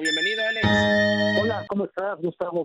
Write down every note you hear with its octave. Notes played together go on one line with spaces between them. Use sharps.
A6
G#2 D#5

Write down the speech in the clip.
Bienvenido, Alex. Hola, ¿cómo estás, Gustavo?